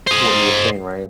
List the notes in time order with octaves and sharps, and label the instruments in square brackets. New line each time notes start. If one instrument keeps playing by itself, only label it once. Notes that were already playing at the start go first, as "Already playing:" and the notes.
[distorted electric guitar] C5 D#5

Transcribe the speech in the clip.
what you were saying, right?